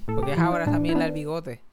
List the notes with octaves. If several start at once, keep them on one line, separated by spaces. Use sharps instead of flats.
A2 A4
G4
E3 E4
D4
A2 D4
E4
B3 D4